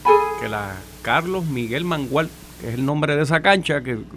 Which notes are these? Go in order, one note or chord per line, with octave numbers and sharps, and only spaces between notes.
G#4 A4 G#5 B5